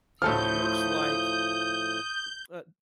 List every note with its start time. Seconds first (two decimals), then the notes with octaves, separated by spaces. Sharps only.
0.22 D2 A2 F3 A4 D#6 F6 G6